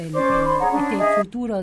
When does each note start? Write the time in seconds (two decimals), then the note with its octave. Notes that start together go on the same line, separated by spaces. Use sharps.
0.14 C#4 C5 D5 D6
0.43 B5 C6
0.59 G#4 C#5 F#5 A#5
0.71 C#4 D4
0.98 G#4 D#5 E5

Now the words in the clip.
el, este futuro